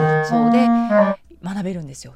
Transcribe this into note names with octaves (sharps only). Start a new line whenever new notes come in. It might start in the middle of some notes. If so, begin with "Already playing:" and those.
Already playing: D#3
A#3
G#3
G3